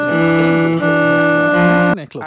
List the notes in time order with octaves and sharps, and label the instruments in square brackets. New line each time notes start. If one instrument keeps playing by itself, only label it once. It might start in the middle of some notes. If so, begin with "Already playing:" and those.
Already playing: [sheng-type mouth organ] D4
[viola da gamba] E3
[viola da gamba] E3 [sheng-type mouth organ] D4
[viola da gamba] F3